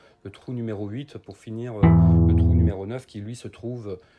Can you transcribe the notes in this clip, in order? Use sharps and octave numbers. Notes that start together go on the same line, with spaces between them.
E2 G#2 E3